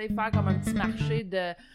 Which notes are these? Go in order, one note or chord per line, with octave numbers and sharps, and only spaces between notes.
G#3
G2 D3
G#3
A3
G#3
A3
D3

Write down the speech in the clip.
sais faire comme un petit marché de